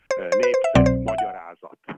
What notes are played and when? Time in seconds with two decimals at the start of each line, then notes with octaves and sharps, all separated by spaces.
0.11 C5
0.32 C5
0.43 B4
0.54 C5
0.64 E5
0.75 C2 B2 F#3 C4 D5
0.86 C5
1.08 E5
1.18 F#5